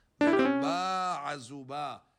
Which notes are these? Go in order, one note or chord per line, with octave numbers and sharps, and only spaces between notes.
D4
E4
G4
C4
C#4